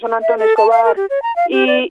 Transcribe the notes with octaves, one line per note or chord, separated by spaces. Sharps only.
E5
A4
A5
F5
A#4
G4
C#5
A#5
F5
G4
D5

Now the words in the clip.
son Antón Escobar y,